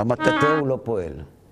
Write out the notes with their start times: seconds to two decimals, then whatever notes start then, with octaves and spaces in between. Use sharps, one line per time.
0.20 D#4
0.37 C#4